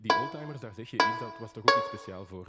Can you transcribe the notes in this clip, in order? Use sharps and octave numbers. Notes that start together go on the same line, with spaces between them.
E4
E4
C#5